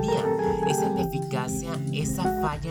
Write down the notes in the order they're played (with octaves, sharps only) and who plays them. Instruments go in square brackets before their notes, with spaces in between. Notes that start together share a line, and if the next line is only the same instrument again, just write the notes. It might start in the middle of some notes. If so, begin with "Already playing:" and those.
Already playing: [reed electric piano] A#2 D#3 F#3 G4 A4 G5 A5
A3 A#4 A#5
C4 A4 A5
F#3 G#4 G#5
D#3
G#5
A3 G4 G5
C4
E3
C#3
G#3
C4
E3
C#3
G#3
C4
G#3 F#4 F#5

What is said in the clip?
día. Esa ineficacia, esa falla